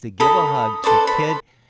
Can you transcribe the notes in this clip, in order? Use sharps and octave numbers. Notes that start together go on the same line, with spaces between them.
A4 A#4 B5 D#6
A4 B4 C5 D5
B5